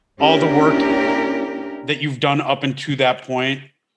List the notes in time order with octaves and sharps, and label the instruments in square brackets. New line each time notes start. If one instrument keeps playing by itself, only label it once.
[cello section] A#3 C#4 D4 E4 G4 A#4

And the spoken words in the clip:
all the work that you've done up until that point